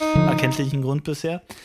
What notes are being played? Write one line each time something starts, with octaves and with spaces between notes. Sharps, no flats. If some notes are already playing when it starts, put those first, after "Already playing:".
Already playing: D#4
D3 F3